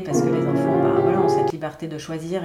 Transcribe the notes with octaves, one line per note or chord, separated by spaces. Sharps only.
C#3 F3 A#3 F4
E4
C#4
E4
G4
F4
G4
G#4